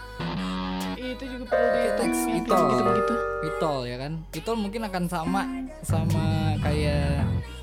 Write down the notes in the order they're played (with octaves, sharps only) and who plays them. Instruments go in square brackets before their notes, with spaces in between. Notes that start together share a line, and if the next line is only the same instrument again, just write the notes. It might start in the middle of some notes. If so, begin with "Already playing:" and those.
[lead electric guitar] E2 F3
F#2
[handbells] C5 D5 D#5 F5
B3 E4 D7
B3 F#4 E5 C#6 D#6
G4 A#4 D5 D#6
[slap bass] C4
G1 G#2 F#3 G3
A1 D#2 B2 F3
F2 A2 C3 A3